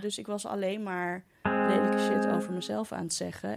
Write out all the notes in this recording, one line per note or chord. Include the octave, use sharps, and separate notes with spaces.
G#3 C4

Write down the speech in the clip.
Dus ik was alleen maar lelijke shit over mezelf aan het zeggen.